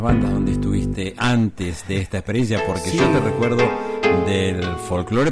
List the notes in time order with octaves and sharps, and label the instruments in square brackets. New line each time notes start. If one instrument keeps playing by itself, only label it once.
[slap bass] G1 B3
[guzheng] E3 A4
G2 C3 G3 A4 G5 A#5
C5
G#3 B3 C#4 A4 A#4 C5
A2 G#3 C4 F4 G#4
F#4 F#5